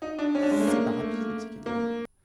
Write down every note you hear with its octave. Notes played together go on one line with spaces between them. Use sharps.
D#4
D4
C#4
D4
G#3
A3
A#3
A3
A#3